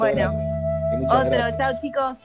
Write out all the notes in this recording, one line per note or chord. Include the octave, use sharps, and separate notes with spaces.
E2 D#3 A3 E5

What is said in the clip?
Bueno. grande. Y muchas Otro, gracias. chao chicos.